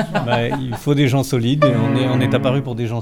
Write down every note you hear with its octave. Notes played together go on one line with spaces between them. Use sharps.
A2 C#3 D5